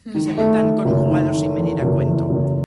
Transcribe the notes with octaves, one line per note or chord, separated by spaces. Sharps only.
D#3
A3
D#3
F#1
D#3
D#3
E2
F#1
E2
F#1